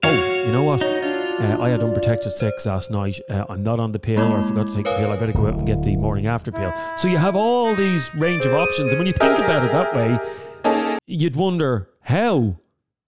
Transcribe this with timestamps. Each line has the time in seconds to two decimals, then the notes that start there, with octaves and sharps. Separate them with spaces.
0.03 F#4 C#5 F5
0.81 D#4 C#5
1.02 D4 F4
1.78 D5
2.40 C5
4.16 G#3 A#3 E4 B5 D6 G#6
4.85 A#4 B4 C#5 F5 G#5 D#6
5.34 D1
6.53 E4
7.66 D#4
8.22 D5
8.40 C4 G#4 C5
8.59 D#6
8.88 C#4
9.20 G4 G#4 A#4 D#5 E5
10.64 A#3 C#4 D#4 G#4 A4